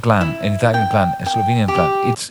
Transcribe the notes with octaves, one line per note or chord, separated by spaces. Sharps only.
E4
G5
G5
G4